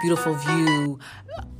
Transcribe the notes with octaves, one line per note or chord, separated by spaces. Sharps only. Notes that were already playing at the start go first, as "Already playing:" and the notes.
Already playing: A#5
B3
D4 F#4
B5